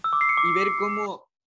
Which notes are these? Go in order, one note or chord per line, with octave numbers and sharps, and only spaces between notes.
E6
D6
C7
C#7
D6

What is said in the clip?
y ver cómo,